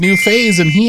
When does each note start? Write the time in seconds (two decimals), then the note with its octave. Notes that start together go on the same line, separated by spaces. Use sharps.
0.03 C7
0.13 D7
0.22 F#7
0.32 E7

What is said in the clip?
new phase, and he